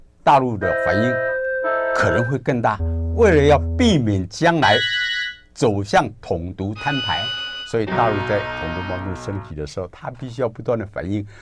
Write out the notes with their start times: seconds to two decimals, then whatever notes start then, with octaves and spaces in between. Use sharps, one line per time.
0.62 E4 C5 D#5
1.63 D#4 E4 A4
2.79 E2
4.62 F#6 G#6 A#6 B6
6.77 D#6 F#6
7.87 B1 F#3 D#4